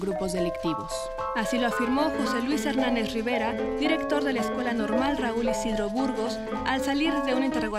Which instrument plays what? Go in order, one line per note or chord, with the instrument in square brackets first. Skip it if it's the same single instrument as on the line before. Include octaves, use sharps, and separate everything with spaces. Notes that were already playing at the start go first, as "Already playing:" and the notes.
Already playing: [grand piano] D#4
[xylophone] D#5 F#5
[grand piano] C5 [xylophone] E5
[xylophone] A5 C#6 E6
[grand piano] C5 [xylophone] E5
[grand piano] C5 [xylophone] A5 C#6 E6
[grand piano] C#5 [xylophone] E5
[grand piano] C5
[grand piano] A4 [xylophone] C6 D#6 F#6
[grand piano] G#4
[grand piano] C#4 [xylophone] E5
[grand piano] A3
[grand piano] C4 [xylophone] C6 D#6 F#6
[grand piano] A3 [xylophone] G#4
[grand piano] C4 [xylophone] C#5 E5 G#5
[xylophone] G#4
C#5 E5 G#5
[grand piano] A3
[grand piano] C4 [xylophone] A4
[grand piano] C#4 [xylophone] D#5 F#5 C#6
[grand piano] C4 [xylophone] A4
[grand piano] G#3
[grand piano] A3 [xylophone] D#5 F#5 C#6
[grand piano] C4
[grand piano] A3 [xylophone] G#4
[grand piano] C#4
[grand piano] D#4 [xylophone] C5 E5 A5
[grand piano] D#4
[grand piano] A3 [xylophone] G#4
[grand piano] G#3 [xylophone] C5 E5 A5
[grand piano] G#3 [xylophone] E5
[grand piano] A3 [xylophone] A5 D#6
[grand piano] C4
[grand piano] A3 [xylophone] E5
[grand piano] A3
[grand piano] C4 [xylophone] A5 D#6
[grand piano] C#4 [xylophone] C5
[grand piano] C#4 [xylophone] E5 A5 C#6
[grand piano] D#4 [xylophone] C5
[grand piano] D#4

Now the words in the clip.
grupos delictivos. Así lo afirmó José Luis Hernández Rivera, director de la Escuela Normal Raúl Isidro Burgos, al salir de un,